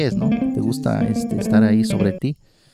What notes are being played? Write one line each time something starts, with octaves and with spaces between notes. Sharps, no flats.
G3
A3
A#3
C4
A#3
A#3
A3
G3
A3
G3
F#3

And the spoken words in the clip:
es, ¿no? Te Sí, gusta sí. Este, estar ahí sobre ti.